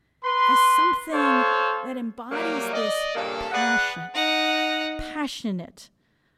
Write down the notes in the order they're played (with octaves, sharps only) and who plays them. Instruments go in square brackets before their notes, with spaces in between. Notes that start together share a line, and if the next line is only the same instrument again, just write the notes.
[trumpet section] B4 C6
A4 C5 C#5 F5
[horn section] F#3 G3 A3 A#3
D5 D#5
G2 A#2 C#3 A#3 A4
G#4 B4 D5 F#5
[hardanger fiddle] D#4 F#5